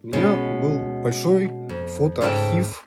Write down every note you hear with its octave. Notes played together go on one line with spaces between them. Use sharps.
B2 G#3 C#4
F2
G#2 C#3 A3 D#5 G5 A5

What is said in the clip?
У меня был большой фотоархив.